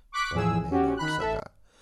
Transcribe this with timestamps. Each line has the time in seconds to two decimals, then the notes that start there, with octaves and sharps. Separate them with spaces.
0.12 C#6 D6 F#6 B6 D7
0.33 E2 A2 F3 G#4 E6
0.71 C#4 F#4 G4
0.97 D#3 B5 F#6
1.19 A1 A4 E5